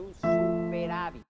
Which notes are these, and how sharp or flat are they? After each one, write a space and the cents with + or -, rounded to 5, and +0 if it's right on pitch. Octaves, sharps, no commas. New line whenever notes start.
F3 -25 A3 +5 E5 +0